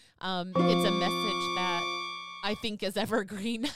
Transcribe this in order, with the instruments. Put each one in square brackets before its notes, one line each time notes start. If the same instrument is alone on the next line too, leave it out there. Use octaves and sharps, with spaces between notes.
[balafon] F3 [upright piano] C4 F4 [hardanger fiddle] C#6 D6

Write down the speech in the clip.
um, it's a message that I think is evergreen.